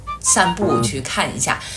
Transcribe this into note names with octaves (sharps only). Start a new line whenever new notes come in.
D6
C6
A#5
A#2
D#6